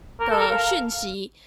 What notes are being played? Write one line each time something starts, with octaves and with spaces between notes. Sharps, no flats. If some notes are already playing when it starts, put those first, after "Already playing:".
A#4
A4
A#4
F5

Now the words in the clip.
的讯息